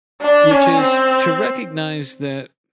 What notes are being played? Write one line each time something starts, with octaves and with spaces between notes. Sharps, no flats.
D4
C#4
C4